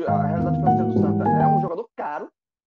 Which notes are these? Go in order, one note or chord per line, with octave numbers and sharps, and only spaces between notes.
G#2 D#3 G#3 F5
E2 C3 D#3
A2 F#3 A#3 D#4 F#5
G#2 E3 G3
D#3 G3 A#3 G#5
G5